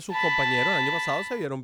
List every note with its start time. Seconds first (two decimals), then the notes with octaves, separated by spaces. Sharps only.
0.11 A5 B5